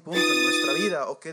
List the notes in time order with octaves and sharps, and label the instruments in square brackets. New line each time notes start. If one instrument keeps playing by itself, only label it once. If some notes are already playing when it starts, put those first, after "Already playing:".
[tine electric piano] D#4 F4 B4 [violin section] D#6 A6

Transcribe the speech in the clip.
punto en nuestra vida o qué